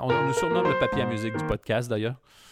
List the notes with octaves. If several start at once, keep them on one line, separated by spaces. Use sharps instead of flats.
A#2 A#4
A#4
F#3 A#3
C5
G#2
D#3 A#3